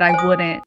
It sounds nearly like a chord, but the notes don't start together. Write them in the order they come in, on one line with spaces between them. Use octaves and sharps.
G#5 C5 D#6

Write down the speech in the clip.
I wouldn't